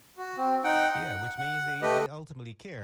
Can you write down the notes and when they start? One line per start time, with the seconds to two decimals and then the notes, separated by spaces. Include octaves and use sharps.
0.18 F#4
0.37 C4
0.64 D#4 F#5 G5
0.93 F#5
1.38 F#5
1.82 A3 G4 B4 D#5